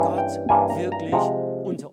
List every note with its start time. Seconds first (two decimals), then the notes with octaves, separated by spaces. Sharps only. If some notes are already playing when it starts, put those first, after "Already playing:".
Already playing: G2 E3 A#3 C#4
0.18 G5
0.49 G2 E3 A#3 C#4 G#5
0.70 A#5
0.92 A#5
1.12 C3 F3 G#3 A#5